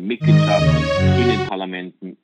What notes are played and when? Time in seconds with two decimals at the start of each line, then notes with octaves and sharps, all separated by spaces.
0.19 G#2 D#3 D#5
0.56 D#2 C#3 C#5
0.93 F#2 C#3 F#4